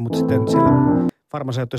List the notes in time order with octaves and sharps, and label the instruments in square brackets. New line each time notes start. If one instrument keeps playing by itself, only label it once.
[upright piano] E3 A3 C4
A2
E3 A3 C4
E4
C2 D4
A#2 F3 C4